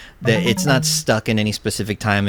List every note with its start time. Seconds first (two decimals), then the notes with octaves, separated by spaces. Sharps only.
0.25 C3
0.36 F3
0.46 G3
0.57 F#3
0.67 D#3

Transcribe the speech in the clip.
that it's not stuck in any specific time.